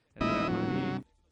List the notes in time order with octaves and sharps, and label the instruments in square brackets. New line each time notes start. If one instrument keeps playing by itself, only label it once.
[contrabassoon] D#1 [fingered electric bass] A1 A#2 G#3 [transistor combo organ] E4 D#5
[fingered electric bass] A2 F3 [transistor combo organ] F#3
[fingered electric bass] G2 C3